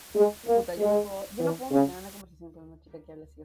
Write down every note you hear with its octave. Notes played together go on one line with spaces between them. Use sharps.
G#3
A#3
G#3
E3
C#3